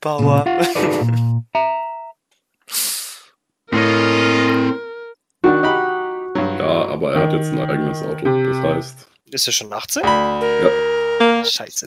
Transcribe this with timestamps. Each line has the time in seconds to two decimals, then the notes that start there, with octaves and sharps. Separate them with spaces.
0.19 A#2 C#3
0.46 F4 F5 F#5
0.75 D#4 F#4 G#4 A4 B4 D5
1.01 A#2
1.55 E5 A#5
3.73 A2 C4 F4 A#4 C#5 D#5
5.44 D#3 D4 F#4
5.63 D#4 G4 B5
6.35 G2 F#3
7.15 D#3
8.25 C3
10.03 D2 B5
10.41 A#4
11.20 A#3